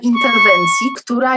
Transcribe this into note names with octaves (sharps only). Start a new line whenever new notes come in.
C#6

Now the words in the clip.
interwencji, która